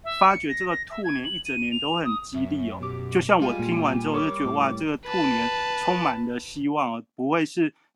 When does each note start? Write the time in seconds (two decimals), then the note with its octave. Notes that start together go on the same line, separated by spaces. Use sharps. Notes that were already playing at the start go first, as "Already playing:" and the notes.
0.04 E5
0.29 C#7
0.49 A#6
0.71 A#6
0.91 E5
1.04 G#6
1.24 F#7
1.45 D#7
1.71 F7
2.05 D#6
2.34 F#2 E5
2.80 B2 G4 D6
3.41 G3 G#3 F4 G#5
3.59 A#2
4.13 A#4 C#5 C#6 D6
4.46 A2
5.06 B4 A5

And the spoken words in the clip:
发觉这个兔年一整年都很激励哦。就像我听完之后就觉得哇，这个兔年充满了希望哦，不会是